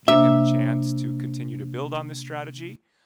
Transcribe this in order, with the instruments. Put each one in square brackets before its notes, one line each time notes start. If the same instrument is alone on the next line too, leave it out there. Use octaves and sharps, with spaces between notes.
[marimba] C3 A#3 D4 [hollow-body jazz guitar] E5